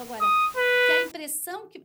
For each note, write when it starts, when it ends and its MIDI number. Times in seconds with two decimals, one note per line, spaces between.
0.21 0.47 87
0.57 1.04 71